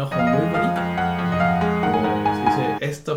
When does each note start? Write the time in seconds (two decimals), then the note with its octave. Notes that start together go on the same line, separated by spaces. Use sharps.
0.11 F2 D#5
0.19 F5
0.27 D#5
0.33 G#3
0.54 F3 F5
0.76 F2
0.97 F2 F#5
1.19 F2
1.32 D#5
1.40 F2 F5
1.61 G#3
1.83 D#3 F#5
1.94 G#5
2.04 G#2 F#5
2.25 G#2 G#5
2.46 G#2 G#5